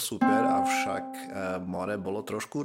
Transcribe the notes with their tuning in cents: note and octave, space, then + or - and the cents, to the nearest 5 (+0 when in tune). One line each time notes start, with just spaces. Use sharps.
C4 +15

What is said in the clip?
super, avšak uh, more bolo trošku